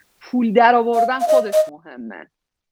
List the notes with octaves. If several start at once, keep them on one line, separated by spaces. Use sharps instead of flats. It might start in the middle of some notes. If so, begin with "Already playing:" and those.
F5
F5
D#5
D#5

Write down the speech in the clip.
پول در آوردن خودش مهمه.